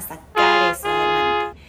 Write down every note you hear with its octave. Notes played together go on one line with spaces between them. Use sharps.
F4 G#4
F4 G#4